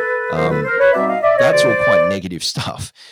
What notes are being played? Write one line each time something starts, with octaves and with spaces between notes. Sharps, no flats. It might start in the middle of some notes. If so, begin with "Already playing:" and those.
Already playing: A4 B4
C#2 B2 F#3 B3 A#4 C5
A4 B4
A#4 C5
B4 C#5
B2 G3 C4 D#4 D5 E5
D#5 F5
D5 E5
C#5 D#5
D2 C#3 E3 C5 D5